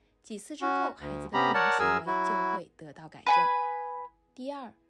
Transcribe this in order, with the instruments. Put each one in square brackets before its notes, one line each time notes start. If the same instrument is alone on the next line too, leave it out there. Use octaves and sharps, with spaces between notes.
[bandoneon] C#4 F#4
D2
C3 B3 C#4 G4 A#5 B5
A#4 C#5 D5 F#5 A5
F#2 F#3 G#4 A#4 G#5 E6
F#3 E4 F#4
[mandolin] B4 G#5 B5